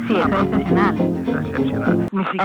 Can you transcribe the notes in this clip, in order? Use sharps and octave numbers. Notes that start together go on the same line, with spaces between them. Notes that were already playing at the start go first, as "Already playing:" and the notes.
Already playing: A#2
A3 D#4
C#2
C#3 F#3
C#2
C3 F3 A#3 F4
A2
F3 C4 D#4
F2
D#3 A#3
F1
F2 C#3
A1
A2 F3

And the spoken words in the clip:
Sí, eso es excepcional. Eso es excepcional. Ni siquiera...